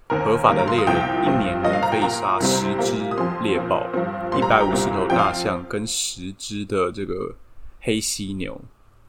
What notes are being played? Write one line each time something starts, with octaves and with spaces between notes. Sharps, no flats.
D#2 D#3 C4 A#4
G2 D#3 A#3 A#4
A#5
C6
D#6
C2 A#2 F3 G5
G2 F3 C4
G2 F3 A#3 D#5
F5
A#5
G5
A#2 A#3 A#5
C2 C3 G3 C4
A#2 G3 A#3
D#6
F2 F3 C4 C6
A#2 F3 C4
G2 F3 C4
A#2 G3 C4 C6
A#5
G5
A#5
C2 A#2 G3 C4
F2 F3 C4 G5
F5